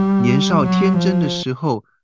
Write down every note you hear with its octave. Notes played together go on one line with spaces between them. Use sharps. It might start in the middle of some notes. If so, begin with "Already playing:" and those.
Already playing: G3
F#3
F3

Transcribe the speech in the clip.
年少天真的时候，